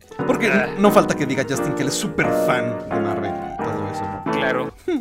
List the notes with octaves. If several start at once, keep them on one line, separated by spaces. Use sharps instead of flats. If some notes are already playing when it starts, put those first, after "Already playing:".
A4
D3 F#3 B3 D4 G#4 A#4
A#4
A4
G#4
G4 A4
G#2 D#3 F#3 B3 D#4 G#4
A#4
F3 A#3 D4 G4 A4
B4
G#4 A#4
B2 F#3 A#3 D4 F4 C#5 D#5
F3 G#3 C#4 F4 A4 F#5
F5
E5 F#5
F5 G5
F#5
G5
G2 D#3 G3 A#3 F#5 G#5
G#5
G5 A5
E3 A3 C#4 A5 B5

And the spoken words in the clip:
Porque Ah. no falta que diga Justin que él es súper fan de Marvel y todo eso, ¿no? Claro.